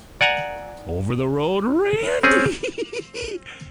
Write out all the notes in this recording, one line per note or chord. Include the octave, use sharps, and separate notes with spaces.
D5 F#5 G#5 A#5
C4 C#4 G#4